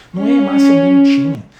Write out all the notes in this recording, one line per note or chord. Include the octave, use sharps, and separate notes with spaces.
C#4